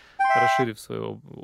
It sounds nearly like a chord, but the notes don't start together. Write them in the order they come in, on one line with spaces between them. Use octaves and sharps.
G5 C6 E5